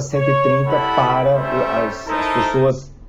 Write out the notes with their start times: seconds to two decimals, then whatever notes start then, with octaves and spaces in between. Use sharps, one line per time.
0.13 C#5
0.66 G3 E4 A4 F#5 B5
1.34 G3 A3 C#4 C5 C#5 E5
2.06 D#4 E4 A4 A#4 C5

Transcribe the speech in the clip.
130 para as, as pessoas,